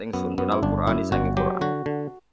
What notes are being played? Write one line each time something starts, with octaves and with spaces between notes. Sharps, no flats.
F#2 B3
F#2 B3
E4
G1 D4
F#2 E4
G1 F#4
F#3 G4
D3 F#4
D3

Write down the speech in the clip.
ingsun minal Qur'ani sange Qur'an.